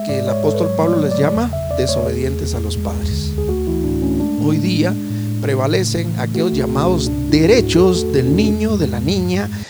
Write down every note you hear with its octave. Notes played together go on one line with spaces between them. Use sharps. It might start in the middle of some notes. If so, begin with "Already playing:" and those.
Already playing: G#3 E5
G#2 D5
G#3 C#5
G#2 A4
B4
F#3 C#5
A3
D5
F#3
D5
C#3
E2
C#3 E5
E2 D5
A3 C#5
E2 G#4
E2
E2
E2
G#3
D2
D3
D2
G#4
A3 F#4
E3 E4
A2 D4
A3 C#4
G#3 D4
A2
G#3
A2
G#3
A2
A2
A2
C#3
A3
E3
A3
A3 F#4
C#2
G#4
B2
C#4
C#2
G#2 D4
G#3
E4
G#2
F#4
G#2
E2 A4
A3 F#4
B2
C#4
E2 D4
G#3
G#2
G#3
G#2
F#2
G#3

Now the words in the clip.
que el apóstol Pablo les llama desobedientes a los padres. Hoy día prevalecen aquellos llamados derechos del niño, de la niña,